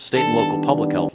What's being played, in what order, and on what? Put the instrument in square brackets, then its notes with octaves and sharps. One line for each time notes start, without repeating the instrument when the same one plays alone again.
[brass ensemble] D#3 G3 B3 D4 [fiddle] A4